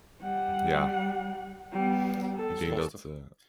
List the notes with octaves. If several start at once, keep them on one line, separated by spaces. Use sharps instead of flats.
G3 F#5
G3 B3
A4